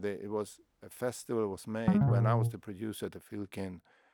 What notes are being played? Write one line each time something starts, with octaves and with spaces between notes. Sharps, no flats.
F#3
G#3
C#3
A#2